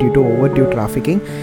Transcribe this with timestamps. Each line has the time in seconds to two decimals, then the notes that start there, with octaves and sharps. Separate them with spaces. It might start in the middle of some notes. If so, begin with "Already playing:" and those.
Already playing: G#4
0.18 F#3
0.53 F#3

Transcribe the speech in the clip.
due to over due trafficking